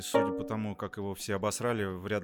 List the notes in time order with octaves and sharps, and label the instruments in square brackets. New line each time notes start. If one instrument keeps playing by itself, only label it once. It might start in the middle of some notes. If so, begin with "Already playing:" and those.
[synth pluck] C#4 A#4 D5